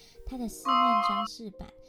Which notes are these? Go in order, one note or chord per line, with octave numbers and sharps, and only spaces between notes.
F5 C6 C#6 D#6 E6